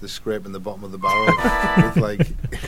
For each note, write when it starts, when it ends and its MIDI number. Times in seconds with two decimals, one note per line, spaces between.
1.03 1.33 84
1.38 1.90 59
1.38 1.90 64
1.38 1.90 70
1.38 1.90 74
1.38 1.90 81
1.38 1.90 83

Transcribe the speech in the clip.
they're scraping the bottom of the barrel with like